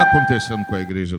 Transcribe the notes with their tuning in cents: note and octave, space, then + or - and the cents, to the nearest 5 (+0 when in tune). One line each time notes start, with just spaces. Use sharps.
G5 +10